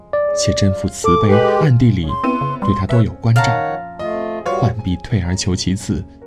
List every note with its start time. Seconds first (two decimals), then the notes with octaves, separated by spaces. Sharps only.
0.13 D5
1.04 A4 D6
1.28 G#3 G4 B4
2.09 C6
2.24 B3 C4 E4 D#7
2.41 C#3
2.62 G3 C6
2.89 B4 C#5 E5
3.36 D#3 C#5 F5 F#5 A5 A#5
3.99 A3 F4 D#5
4.46 G3 F4 F#4 B4 C#5